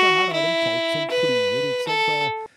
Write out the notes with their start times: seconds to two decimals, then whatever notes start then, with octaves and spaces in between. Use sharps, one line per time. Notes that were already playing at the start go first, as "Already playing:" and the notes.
Already playing: F#4
0.33 E4
1.11 B4
1.87 A4